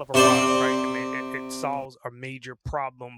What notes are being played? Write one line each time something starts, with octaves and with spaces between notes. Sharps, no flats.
C3 C5 D5